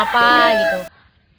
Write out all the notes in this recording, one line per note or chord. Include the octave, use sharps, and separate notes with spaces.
C#5
D#4
E5